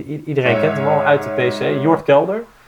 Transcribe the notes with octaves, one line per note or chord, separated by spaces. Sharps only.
G#2 C#5 E5 F#5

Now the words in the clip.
iedereen kent hem al uit de PC, Jort Kelder.